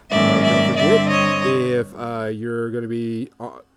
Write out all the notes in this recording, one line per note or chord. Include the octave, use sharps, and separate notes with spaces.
G#2 D#3 F#3 A#3 C#4 D5 E5
D5 E5
G2 D3 G3 C4 D5 E5
C#5 D#5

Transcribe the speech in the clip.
Uh, don't forget, if you're going to be